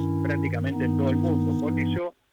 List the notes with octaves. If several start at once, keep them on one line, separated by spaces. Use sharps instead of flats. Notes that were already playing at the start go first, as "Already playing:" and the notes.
Already playing: G2 D#3 C#4 E4
G2 D#3 B3 D#4
G2 E3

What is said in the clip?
prácticamente en todo el mundo. Por eso